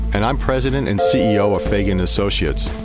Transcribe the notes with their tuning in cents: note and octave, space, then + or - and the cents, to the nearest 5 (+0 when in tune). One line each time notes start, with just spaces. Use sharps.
A4 +10 C5 +0 F5 +0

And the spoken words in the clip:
and I'm president and CEO of Fagan Associates,